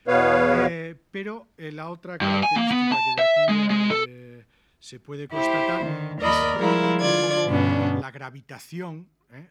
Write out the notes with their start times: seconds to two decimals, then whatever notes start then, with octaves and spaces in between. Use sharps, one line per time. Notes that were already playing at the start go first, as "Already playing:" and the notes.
0.08 E2 B2 B3 B4 C#5 F5
2.21 G2
2.43 G#5
2.56 A#3
2.71 B3
2.92 A5
3.19 E5
3.49 G#3
3.70 G#3
3.91 A4
5.33 E4 G4 C5
5.84 D3 D#3
6.21 D#2 A#4 D5 D#5 B5
6.58 F3 G3 G#3 E4 F4 A#4
7.00 D3 F4 D5 G#6
7.46 G2 B2 D3 B3 C#4 D4